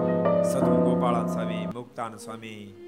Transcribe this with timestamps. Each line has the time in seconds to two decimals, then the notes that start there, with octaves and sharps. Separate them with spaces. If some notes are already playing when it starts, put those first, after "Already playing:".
Already playing: G#2 F3 B3 D#4
0.08 D#5
0.25 D5
0.60 F#2 F3 B3 D#4